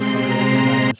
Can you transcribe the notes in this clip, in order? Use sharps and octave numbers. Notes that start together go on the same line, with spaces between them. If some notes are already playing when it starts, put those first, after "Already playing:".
Already playing: C3 G#3 C4 C6
A#5